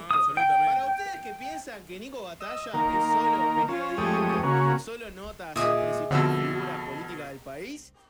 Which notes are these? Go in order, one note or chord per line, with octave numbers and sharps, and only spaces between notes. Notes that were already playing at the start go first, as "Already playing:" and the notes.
D#6
G5
D#5 E6
D#3 A#3 A#4
C#4 F4
F2 G#3 A3 G4 C#5 D#6
C#3 A#3 C#4 F#4
A#2 G#4 D#5 E5 D#6
F2 B2 D3 E6